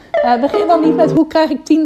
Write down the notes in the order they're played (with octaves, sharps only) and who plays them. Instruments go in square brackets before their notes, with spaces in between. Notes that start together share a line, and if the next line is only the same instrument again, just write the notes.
[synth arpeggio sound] D5 E5
G#4
[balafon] D4 A4 C6
F3 C4 A#4
D#3 G4